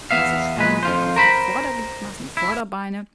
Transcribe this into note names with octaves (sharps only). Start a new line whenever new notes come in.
E2 B3 E5 F5
A#2 G#3 B4
F2 F4 C5
A#4 C5 B5
E4